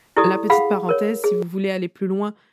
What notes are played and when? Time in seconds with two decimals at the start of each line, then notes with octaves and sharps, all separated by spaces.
0.17 E4 G4 A4 D5 D#6
0.50 G#4 F5 F#5 B5
0.89 A#4 C#5
1.24 G#4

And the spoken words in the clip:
la petite parenthèse. Si vous voulez aller plus loin